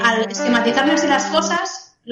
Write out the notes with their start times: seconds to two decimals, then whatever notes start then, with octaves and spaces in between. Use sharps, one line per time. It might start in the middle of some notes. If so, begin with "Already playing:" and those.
Already playing: G3
0.37 D4
0.86 D4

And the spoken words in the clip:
al esquematizarme así las cosas,